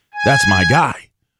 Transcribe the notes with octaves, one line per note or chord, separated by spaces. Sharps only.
G#5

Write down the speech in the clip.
that's my guy.